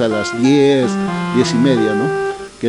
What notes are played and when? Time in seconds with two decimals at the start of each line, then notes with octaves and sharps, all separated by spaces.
0.11 F4
0.44 G#5
0.83 G3
1.08 F3
1.42 E3
1.77 G4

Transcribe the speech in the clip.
a las 10, 10 y media, ¿no? Que